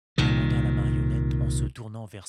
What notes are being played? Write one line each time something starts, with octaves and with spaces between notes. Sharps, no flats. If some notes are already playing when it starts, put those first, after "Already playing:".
C2 A#2 D#3